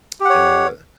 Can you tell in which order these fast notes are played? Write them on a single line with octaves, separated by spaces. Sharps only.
G4 F#5 C#5